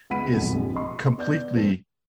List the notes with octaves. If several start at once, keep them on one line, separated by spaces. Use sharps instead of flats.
C#2 B3 F#5 B5 B6 D#7
D#1 B1 F2
A#1 G#2 C3
D#5 C6 C#6
B3 D5 G6
F2 A#2 C4